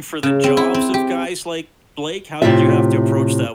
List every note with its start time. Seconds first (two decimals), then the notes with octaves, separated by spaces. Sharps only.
0.23 C#3
0.44 C4
0.57 E4
0.74 C4
0.94 G4
2.42 A2 C3 F#3 G#3 F4 E5